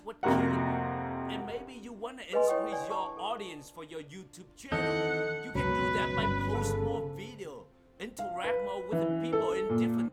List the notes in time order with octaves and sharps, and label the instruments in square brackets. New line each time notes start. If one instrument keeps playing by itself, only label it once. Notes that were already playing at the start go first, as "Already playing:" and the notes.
[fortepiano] F2 C3 A#3 F#4 A#4 F#5
[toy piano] G#4 B4 D#5 G#5 C6
E4 C#5 G5 C#6 D#6
D5 G#5
A5 C#6
A4
[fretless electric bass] D#3 E3 C4 [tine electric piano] A4 D#5 G6 [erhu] F#5
[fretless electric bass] C#2 F#2 B2 [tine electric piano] F#3 [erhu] B4
[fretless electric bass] G1 G3 C#4
[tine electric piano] C#3 A4
[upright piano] F5
B4
E3
A4
A#2